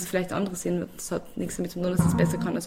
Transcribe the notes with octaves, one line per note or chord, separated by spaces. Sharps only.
E3
C#4
A#3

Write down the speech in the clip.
es vielleicht andere sind. Das hat nichts damit zu tun, dass ich es besser kann als